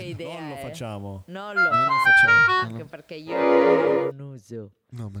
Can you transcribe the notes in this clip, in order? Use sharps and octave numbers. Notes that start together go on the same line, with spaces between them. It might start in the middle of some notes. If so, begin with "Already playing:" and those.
F5
E5
C6
G5
A#4
F#4
C#4 F4 G#4 A#4 B4 D5